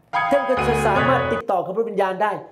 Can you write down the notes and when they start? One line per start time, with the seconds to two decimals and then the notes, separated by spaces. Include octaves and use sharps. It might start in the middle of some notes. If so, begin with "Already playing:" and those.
0.13 F5 G5 B5 D#6 G#6 C#7
0.57 D2 F#4 D#7
0.95 F1 C#5 D#6 F#6 A6 B6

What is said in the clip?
ท่านก็จะสามารถติดต่อกับพระวิญญาณได้